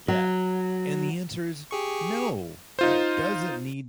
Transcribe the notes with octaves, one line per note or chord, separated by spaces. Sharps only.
F#3
G4 G#4 C#6
D#4 F4 C5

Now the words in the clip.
Yeah. And the answer is no. Right. It doesn't need